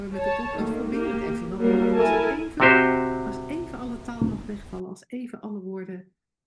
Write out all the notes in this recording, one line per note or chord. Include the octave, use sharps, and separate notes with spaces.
C#5 A5
D#3 A3 A#3
A#3 G4
F#3 G3 A#3 A#4
E4 A4 A#4 G#5 A5
C3 C4 F#4 G4 C5 D#5